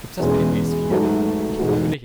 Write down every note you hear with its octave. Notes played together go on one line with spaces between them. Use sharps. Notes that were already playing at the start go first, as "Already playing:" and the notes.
E2 B2 G#3 C#4
G#2 F#3 A3
E2 B2 G#3 D#4 F#4